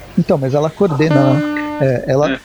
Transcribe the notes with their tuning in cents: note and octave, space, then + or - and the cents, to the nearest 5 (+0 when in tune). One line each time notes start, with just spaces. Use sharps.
D4 +25